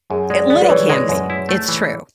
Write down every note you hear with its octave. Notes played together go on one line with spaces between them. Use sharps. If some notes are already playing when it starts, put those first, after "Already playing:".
F#2 G#4
G#3 D5
B3 D5
B4
E3 C#5
G#3
F#2
E4
A3
E3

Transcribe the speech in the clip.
Little they can boys. be. It's true.